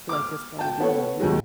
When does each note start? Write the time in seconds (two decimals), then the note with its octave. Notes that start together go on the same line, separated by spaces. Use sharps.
0.09 D6 F6
0.59 G5 A5
0.80 B3 A4 C#5
1.20 D#2 D#3 F#3 G#3